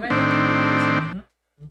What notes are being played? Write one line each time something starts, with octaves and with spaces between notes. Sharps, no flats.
A2 D#3 C4 D4